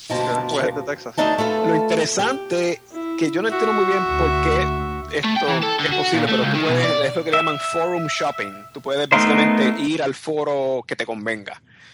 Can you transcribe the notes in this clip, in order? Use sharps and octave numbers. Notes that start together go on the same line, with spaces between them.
D2 G2 B2 F3 A#3 A5
D2 A3 D4 D#4 A5
A3 F4 A4 B4
G4
E4
F#4 E5
D2
A3
G5
E3
A4
D3
F#4
A#2
A3
C#2
D#3
B2
D5
E5
A3 B3 D#4 A#4 C5